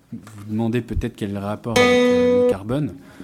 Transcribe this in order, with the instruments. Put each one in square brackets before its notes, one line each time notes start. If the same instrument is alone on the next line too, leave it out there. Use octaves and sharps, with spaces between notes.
[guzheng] B3